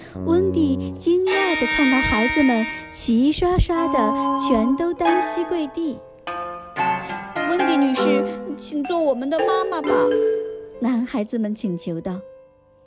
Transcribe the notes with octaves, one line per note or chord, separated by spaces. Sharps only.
F#2
D#4 A#4
C#4 C6
A3 D#4 G#5
F3
F2 C3 F#3 A5
G3
D4 F4 D#5
C#4 C5 G5
G#3 B3 G4 B4 C6 C#6
F#5
A4 A#4 C5 G5 G#5
D4 F#4 G#4 B4
A4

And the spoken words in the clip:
温蒂惊讶地看到孩子们齐刷刷的全都单膝跪地。温迪女士，请做我们的妈妈吧。男孩子们请求道